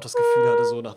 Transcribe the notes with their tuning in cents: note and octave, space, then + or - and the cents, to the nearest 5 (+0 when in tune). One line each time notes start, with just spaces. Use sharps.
A#4 +30